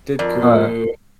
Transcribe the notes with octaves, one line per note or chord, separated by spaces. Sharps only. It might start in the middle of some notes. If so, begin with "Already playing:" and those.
F2 F4 A#4 D5